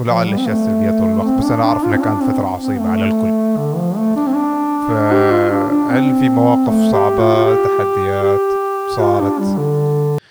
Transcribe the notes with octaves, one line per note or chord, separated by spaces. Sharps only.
F3
G3
C4
A3
A3
C4
D4
D4
F4
C4
D4
C4
C4
A3
D3
F3
A3
D4
C4
D4
G4
F4
D4
D4
C4
A3
G4
F4
F4
G4
G4
F4
D4
G3
D3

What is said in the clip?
ولا على الأشياء السلبية طول الوقت بس أنا أعرف إنها كانت فترة عصيبة على الكل. فهل في مواقف صعبة تحديات صارت؟